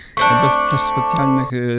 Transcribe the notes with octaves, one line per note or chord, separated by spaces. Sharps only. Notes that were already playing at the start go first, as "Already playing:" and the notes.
A3 C4 D4 C#6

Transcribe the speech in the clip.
bez też specjalnych